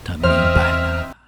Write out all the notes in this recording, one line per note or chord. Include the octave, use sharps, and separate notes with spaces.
E2 C4 C5 D#5 E5 F6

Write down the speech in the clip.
他明白了，